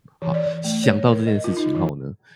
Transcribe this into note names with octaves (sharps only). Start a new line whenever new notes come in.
E3
D5
A3
C#5
A#4
D#5
F4
D#4
E3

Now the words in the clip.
好，想到这件事情后呢，